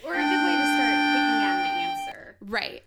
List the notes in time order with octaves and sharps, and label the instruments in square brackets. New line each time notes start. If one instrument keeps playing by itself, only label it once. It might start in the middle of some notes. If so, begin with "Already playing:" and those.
[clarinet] D4 [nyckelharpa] G5